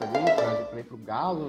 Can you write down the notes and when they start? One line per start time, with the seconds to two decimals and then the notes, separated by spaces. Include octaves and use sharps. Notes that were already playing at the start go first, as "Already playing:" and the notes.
0.02 G5
0.15 F5
0.27 E5
0.38 D5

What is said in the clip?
ali pra, pra ir pro Galo.